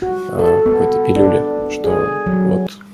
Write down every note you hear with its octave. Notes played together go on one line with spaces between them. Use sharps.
F#4
A4
B3
D4
G#4
F#3